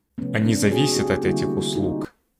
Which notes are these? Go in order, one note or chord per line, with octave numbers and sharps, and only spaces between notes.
C3 F3 A3 B3 C#4
C4 D4
F#4 G#4
F4 G4
D3 G3 A#3 E4 F#4
D#4 F4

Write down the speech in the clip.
они зависят от этих услуг.